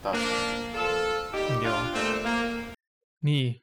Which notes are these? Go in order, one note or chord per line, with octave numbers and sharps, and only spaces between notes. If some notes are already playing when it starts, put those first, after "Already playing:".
A#2 F3 A#3 D4
A#2 F3 F4 A4
A#2 G3 D#4 G4
D4 F4
A#2 G3 A3 C4
A#3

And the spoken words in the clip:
taas tähdellinen. Joo. Niin,